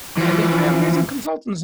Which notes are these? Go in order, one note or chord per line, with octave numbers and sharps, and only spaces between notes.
E3 F3